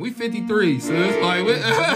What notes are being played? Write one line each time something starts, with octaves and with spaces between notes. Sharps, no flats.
A#3
D4 E4 F4 A4 A#4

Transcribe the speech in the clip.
We 53, so it's like we,